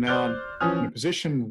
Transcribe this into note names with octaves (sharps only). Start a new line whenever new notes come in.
C5 D5 F6 F#6 G7
E3 F3 C#4 G#5 D#6 F6